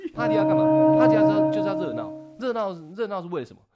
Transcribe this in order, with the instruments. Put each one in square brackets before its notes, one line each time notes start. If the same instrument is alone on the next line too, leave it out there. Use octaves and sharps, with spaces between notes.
[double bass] C#3 D#4